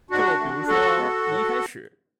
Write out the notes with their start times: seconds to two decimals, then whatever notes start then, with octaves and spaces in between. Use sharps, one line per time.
0.11 G#2 D4 F#4
0.39 E3 A3
0.68 E2 F#4 A4
0.97 C#3 G#3 B3
1.26 A2